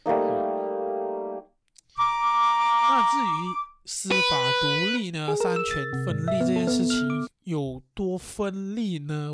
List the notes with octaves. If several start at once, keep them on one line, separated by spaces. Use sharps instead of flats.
G3 A3 A#3 D#4
A#5 D6
B4
G#4
A#4
E6
A6
C3
G#2
E5
B3
A4
B3
F6
D6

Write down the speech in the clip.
嗯，那至于。司法独立呢，三权分立这件事情有多分立呢？